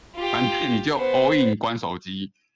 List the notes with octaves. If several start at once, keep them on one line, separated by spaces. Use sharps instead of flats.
F4 G4
B3 C5